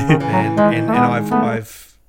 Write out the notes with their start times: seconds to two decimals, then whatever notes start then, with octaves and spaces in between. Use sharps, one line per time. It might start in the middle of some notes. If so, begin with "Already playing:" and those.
Already playing: C#3
0.09 D#3
0.20 E3
0.33 F#3
0.57 D#3 G#3
0.88 A3
0.94 G#3 B3
1.31 A3 B3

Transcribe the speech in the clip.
man and and i've i've